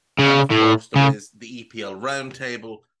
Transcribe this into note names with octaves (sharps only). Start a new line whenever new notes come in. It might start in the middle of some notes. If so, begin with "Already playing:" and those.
C#3
A2
C#3